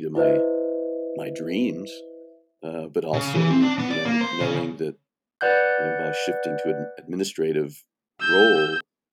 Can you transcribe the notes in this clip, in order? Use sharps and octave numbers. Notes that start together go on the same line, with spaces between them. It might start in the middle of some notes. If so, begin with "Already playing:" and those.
E4 B4 C5 D#5 E5
C#3
E3
C4
D4
B3
D5
A#3
C5
C#3
B4 D5 F#5 F#6 G6
E6 G6